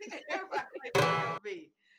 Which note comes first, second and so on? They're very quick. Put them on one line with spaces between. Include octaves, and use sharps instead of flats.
F#3 D3 E3